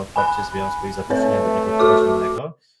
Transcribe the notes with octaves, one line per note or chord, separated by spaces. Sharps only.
G#5 B5 F#6
A3 C4 B4 C#5
F#4 A4 D6